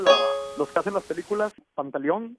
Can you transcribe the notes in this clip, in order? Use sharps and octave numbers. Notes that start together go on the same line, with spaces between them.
G#4 C#5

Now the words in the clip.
la Los que hacen las películas, Pantaleón.